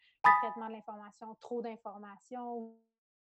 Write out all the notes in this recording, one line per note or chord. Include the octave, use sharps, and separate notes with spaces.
G#5 B5 D#6 A6 B6